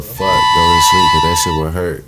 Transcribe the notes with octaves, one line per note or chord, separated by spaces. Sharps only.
A5 B5